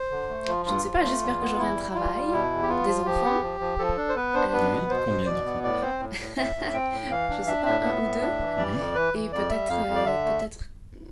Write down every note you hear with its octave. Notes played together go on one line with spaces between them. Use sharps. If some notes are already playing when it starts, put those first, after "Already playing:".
Already playing: C5
D3
A3
F3 F4
G2 F4
F3
A3
E2
B3
E2 E4
G3
G3 F4
G3
B2 E4
E2
G4
B3 F4
F3
F3 G4
B3
F3
F3
F3 A4
D4
C5
B3 B4
D4 C5
B3 B4
B2
B2 C5
B2
B2 D5
B3
A2 D5
C4 C5
A2
A2
A2 E5
A2
C4 G5
A2
E3 F5
D4
D4 E5
A2 E5
B3
A2
D4
E3
G3 D5
F2
E3 B4
E3
F2 D5
G3 E5
F2 F5
F2
D5
D3 E5
A3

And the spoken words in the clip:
je ne sais pas, j'espère que j'aurai un travail, des enfants. Oui. Combien d'enfants? Je ne sais pas, un ou deux. Mhm. Et peut-être, peut-être,